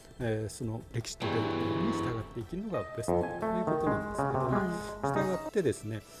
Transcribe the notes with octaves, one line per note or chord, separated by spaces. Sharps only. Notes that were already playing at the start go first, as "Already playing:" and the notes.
G2 E3 F#3 B3 G#4 D#5
D#5
F2
G#5
A3
D#3
G#3
C#3
C3
G#3
C#3
D#4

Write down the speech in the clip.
えーその歴史と伝統に従って生きるのがベストということなんですけども、はい。従ってですね、